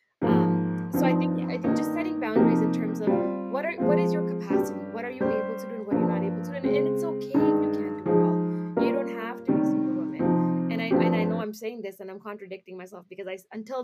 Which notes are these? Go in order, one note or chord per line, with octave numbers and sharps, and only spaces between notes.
G#2 F3 A#3
G2 F3 C4 D#4
G2 D#3 A#3 D#4
C3 F3 A#3 D#4 G4
G3 C4 F4
F3 G#3 C4 F4
G2 G3 C#4 G4
G3 C#4 G4 C5
G2 F3 A#3
C#3 G#3 C4
G2 D#3 G#3 D#4
F3 G#3 D#4 G#4
G3 A#3 C#4 F4 A#4
C3 D#3 G3 C#4
C3 F3 C4 D#4
G2 F3 C4 G4